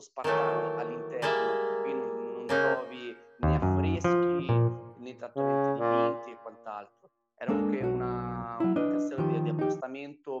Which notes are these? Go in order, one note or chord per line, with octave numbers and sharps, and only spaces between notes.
D#3 E3 F#3 A3
G3 G#3 A#3 E5
C#3 A#3 D#4
D#2
F#2
F3
A#2
C#3
A#2
G#3 A#3 D4 A4
B1 F#4
F#3 E4
D4 B4 D#5
D#3 F3 G4
D#4 G4